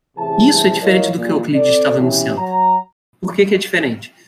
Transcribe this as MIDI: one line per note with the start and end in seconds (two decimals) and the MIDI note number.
0.17 0.80 33
0.17 0.80 45
0.17 0.80 48
0.17 0.80 52
0.17 0.80 68
0.17 0.80 81
0.82 1.10 64
0.82 1.10 65
0.82 1.10 70
0.82 1.10 73
0.82 1.10 75
1.15 1.43 46
1.54 1.97 60
1.54 1.97 69
1.54 1.97 74
2.00 2.35 47
2.00 2.35 52
2.00 2.35 61
2.00 2.35 67
2.37 2.76 54
2.37 2.76 82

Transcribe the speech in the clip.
isso é diferente do que Euclides estava enunciando. Por que, que é diferente?